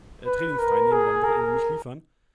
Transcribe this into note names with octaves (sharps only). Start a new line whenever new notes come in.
B4
A#4
G#4
A#4